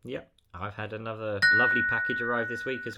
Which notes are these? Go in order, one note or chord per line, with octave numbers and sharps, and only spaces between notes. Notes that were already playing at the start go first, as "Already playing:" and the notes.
F#6 A#6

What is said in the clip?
Yep. I've had another lovely package arrive this week as